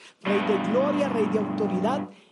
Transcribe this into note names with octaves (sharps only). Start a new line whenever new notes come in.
G2 B2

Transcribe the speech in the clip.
Rey de gloria, Rey de autoridad.